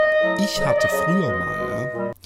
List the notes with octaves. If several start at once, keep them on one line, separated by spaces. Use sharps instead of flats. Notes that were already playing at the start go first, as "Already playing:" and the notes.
Already playing: D#5
A2 F#3
F2 C#3 F#3 D#5
D5
D#5
F2 C#3 F#3 D#5
B2 G#3
B2 G#3
A#2 G3